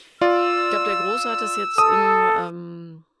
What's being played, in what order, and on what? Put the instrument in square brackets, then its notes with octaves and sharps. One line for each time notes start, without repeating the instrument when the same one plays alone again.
[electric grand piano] F4 D5 [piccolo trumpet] E6
[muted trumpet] A4 [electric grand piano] D#6